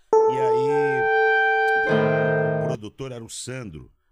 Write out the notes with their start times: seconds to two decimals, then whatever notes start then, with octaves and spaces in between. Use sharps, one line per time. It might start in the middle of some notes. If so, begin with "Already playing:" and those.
0.13 A4
0.69 G5
1.87 A2 D#3 C5